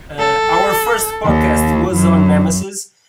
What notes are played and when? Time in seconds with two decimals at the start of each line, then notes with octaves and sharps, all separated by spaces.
0.19 A4
1.25 D#2
1.93 F#2